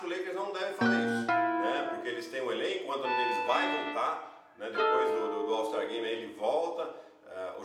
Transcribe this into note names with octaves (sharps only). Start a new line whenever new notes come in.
A#2 G5 F#6
E4 F4
B4 A5
D4 E5
D#4 A4 F5 F6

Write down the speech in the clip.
que o Lakers não deve fazer isso, né? Porque eles têm um elenco, o Anthony Davis vai voltar, né? Depois do, do, do All-Star Game ele volta, uh, o